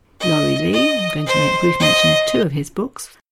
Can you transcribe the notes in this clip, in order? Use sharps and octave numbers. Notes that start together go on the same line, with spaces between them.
D#5
D#5
C5
D#5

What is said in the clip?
Laurie Lee, I'm going to make brief mention of two of his books